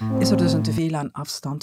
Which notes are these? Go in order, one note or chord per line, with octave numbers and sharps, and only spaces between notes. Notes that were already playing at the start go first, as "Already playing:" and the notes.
Already playing: A2
C4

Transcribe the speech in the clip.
is er dus een te veel aan afstand.